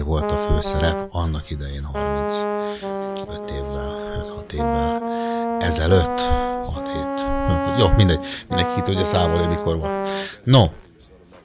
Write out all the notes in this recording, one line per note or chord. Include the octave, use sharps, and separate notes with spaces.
G#3
G3
G#3
G3
G#3
A#3
A#3
B3
C#4
B3
G#3
G3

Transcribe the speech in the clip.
volt a főszerep annak idején 35 évvel, 5-6 évvel ezelőtt, 6 hét. Jó, mindegy, mindenki ki tudja számolni, mikor volt. No,